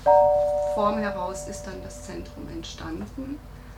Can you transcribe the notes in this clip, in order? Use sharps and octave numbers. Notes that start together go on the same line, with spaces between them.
D5 F#5 A#5